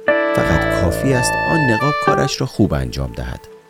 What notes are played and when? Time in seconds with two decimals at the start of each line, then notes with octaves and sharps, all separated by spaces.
0.08 D4 E4 D5
0.45 A1
1.13 A5
1.80 D5
2.07 G4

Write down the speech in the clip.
فقط کافی است آن نقاب کارش را خوب انجام دهد